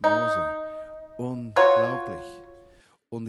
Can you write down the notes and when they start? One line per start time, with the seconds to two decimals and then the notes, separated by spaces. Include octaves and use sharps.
0.04 D#4
1.56 F4 F#4 C#5